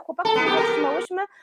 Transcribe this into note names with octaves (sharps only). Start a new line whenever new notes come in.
A4
B3
G4
A#4